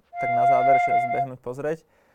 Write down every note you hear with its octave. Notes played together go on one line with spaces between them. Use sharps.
F5